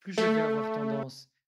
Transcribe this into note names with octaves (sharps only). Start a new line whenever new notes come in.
A3